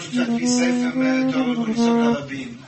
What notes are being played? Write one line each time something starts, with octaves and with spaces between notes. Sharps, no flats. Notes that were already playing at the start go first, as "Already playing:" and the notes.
B3
A#3
B3
C4
C4
B3
A#3
A3
A#3